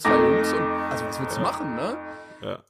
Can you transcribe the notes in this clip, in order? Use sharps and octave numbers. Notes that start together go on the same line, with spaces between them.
F2 A3 D#4 D6 A#6